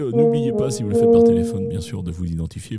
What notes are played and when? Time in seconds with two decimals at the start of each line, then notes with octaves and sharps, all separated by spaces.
0.14 A#3
0.53 G#3
0.92 A#3